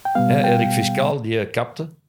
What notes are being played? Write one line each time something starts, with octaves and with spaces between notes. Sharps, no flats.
G5
B2 G3 B3 F5
G5